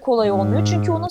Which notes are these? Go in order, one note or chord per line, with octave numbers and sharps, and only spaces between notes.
G#2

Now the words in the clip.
kolay olmuyor. Çünkü ona